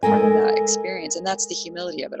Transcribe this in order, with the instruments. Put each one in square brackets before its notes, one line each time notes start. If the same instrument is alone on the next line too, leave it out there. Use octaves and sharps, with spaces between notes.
[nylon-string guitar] G#3 A4 A#4 G#5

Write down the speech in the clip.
part of that experience, and that's the humility of it